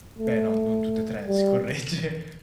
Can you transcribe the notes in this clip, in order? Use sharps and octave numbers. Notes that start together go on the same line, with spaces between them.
A3
G3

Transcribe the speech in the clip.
Beh no, non tutte e tre, si corregge.